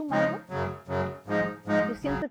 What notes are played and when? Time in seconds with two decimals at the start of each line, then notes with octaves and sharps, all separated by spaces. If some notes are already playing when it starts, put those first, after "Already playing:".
0.11 C#3 F3 G#3 D#4
0.50 F#2 C#3 F#3
0.88 F#2 C#3 F#3
1.26 G#2 F3 G#3 D#4
1.66 G#2 F3 G#3 D#4
2.04 C#3 F#3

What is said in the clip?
humano, yo siento